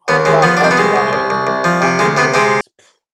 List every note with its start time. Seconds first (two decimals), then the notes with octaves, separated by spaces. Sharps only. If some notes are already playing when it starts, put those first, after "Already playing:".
0.08 D#2 B3
0.25 D#2 G#3
0.42 F3 B3
0.57 D4
0.61 C2 C4
0.71 B3
0.77 C2 G#3
0.96 C2
1.13 C2
1.30 C2
1.47 C2
1.64 F3
1.82 C3
1.99 D2 G#3
2.17 C3 B3
2.34 C3 G#3 C4